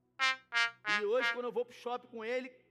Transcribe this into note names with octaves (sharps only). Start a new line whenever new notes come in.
C4
A#3
G#3
A#3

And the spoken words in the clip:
E hoje, quando eu vou para o shopping com ele,